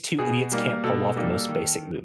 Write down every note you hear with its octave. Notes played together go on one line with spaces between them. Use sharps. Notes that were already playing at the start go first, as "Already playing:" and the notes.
B2 G#4
G3 A#3 D#4
B2 A4
G3 A#3 D#4
D#3